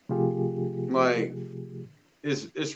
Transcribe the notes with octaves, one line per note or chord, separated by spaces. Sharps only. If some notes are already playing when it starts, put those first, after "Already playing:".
C3 F3 A3 F4 G4 G#4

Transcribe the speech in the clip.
Like it's it's